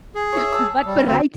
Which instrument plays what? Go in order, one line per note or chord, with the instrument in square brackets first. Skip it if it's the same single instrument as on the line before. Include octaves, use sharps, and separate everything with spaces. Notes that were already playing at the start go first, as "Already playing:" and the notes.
[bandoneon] G#4
[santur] C#5 E5
A5 E6
[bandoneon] G3
D2 C4